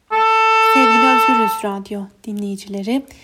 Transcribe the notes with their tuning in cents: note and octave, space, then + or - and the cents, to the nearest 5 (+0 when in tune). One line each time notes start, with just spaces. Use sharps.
A4 +15